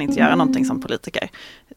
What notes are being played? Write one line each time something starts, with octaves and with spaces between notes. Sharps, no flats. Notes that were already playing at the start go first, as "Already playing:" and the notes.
C#4
A#3
C4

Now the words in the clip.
inte göra någonting som politiker.